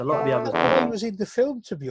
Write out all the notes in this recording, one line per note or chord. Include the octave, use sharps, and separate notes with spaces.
A3
E2 D3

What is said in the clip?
A lot of the Yeah, others That's why he was in the film, to be